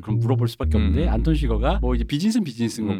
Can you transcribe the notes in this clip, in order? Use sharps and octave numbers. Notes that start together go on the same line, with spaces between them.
A#2
D#2
A#1
A1